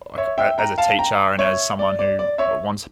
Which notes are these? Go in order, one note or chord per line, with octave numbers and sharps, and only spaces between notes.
C#5 E5
E5 G5
G5 A#5
F5 A5
G5 A#5
C#5 E5
D5
D5
D5
C#5 E5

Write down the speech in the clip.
Like, as a teacher and as someone who wants